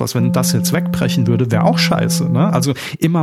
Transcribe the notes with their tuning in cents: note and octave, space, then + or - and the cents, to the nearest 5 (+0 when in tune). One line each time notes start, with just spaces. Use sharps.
F3 +15
E3 +45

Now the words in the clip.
was. Wenn das jetzt wegbrechen würde, wäre auch scheiße. Ne? Also immer